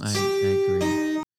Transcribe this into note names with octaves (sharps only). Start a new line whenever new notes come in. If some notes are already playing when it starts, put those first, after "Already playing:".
G4
D#4